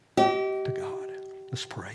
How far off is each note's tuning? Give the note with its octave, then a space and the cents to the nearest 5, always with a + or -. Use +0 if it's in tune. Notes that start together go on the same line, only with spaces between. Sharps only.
G4 -30 D#5 +25